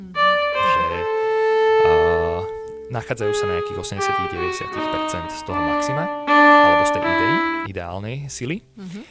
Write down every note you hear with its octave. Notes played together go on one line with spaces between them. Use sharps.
D5
C5
A4
G#4
G4
F#4
D#4
D4
D4
E4